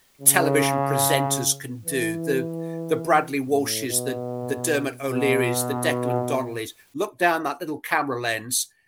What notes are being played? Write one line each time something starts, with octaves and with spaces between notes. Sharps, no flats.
C#3
E3
A2
B2
B2